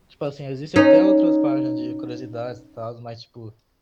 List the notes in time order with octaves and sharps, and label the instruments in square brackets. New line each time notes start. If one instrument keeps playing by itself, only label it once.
[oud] C#4 D#4